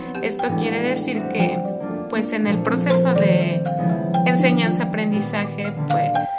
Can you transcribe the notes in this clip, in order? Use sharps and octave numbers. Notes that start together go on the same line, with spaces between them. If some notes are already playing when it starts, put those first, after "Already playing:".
Already playing: F#3 B3 D#4
A2 E3 G#3 B3 D4
G3 C4 D#4 F#4
A#3 D4 F4
A#2 F3 A3
D#3 G3 C4
C#3 F3 G#3 B3 E4
D#3 G3 A#3 D#4
A#2 G3 B3
D3 G3 A#3